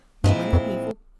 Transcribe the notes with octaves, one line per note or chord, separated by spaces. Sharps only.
G2 A#2 F3 G#3 C4 E4
F2